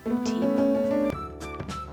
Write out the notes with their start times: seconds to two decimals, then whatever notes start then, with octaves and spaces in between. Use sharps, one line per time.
0.06 A3
0.10 B3
0.26 A3
0.42 C#4
0.58 C#4
0.75 C#4
0.91 D4